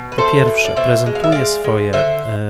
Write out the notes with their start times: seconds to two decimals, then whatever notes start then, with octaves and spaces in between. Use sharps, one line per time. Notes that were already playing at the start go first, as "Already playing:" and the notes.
Already playing: B2
0.12 B4
0.18 A3 A4 C5
0.48 B2
0.65 D5
0.76 B2 C5 E5
1.06 G#3
1.15 F5
1.24 E5
1.32 G#3 D5 F5
1.64 G#3
1.93 D3 C5 E5